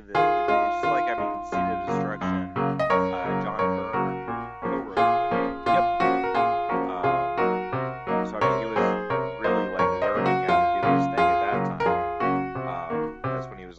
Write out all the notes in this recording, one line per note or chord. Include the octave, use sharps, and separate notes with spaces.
D#3 F4 G#4
G#3 D#4 F4
D#3 F4
G#3 D#4 F4
F#2 F4
C#3 F#3 A#3
F#2
C#3 F#3 A#3
D#5
F#2 A#4 C#5
C#3 F#3 A#3
F#2 A#4 C#5
C#3 F#3 A#3 F#4 A#4
A#2
F3 A#3 C#4
A#2 F4 G#4
F3 A#3 C#4
A#2 F4
F3 A#3 C#4 F#4
A#4
A#2 F4 G#4
F3 A#3 C#4 F#4 A#4
C3 F4 G#4
F#3 A#3 D#4 F#4 A#4
C3
F#3 A#3 D#4
C3 A#4 C#5
F#3 A#3 D#4 G#4 C5
C3 A#4 C#5
F#3 A#3 D#4 C5 D#5
F2 A#4 C#5
C5 D#5
C#3 F#3 A#3 C#4
F#4
F2 F4
C#3 F#3 A#3 C#4 F4
F2 F4 G#4
C#3 F#3 A#3 C#4
A#4
F2 F4 G#4
C#3 F#3 A#3 C#4 F#4
C3
D#3 A#3
C3